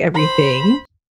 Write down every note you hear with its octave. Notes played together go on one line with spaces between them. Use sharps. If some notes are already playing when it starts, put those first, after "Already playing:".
C5 B5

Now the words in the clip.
everything